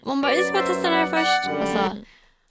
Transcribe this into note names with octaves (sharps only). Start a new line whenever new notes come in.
F#2 F#3 B3 B4 D5
C5 E5
D5 F#5
D5 F#5
F#2 D3 G3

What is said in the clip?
Man bara, jag ska bara testa det här först. Alltså, Mm.